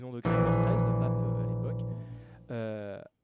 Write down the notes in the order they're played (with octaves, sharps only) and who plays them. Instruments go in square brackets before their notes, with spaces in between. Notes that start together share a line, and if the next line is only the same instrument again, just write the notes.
[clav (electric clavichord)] A#1 E3